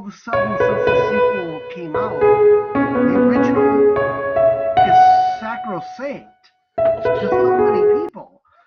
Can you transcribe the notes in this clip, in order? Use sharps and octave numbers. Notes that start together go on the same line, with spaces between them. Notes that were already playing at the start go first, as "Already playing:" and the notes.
C#5
B4
B4
B4
G#4
C#4
B3
B3
C#4
G#4
C#5
E5
F#5
E5
B4
F#4
G#4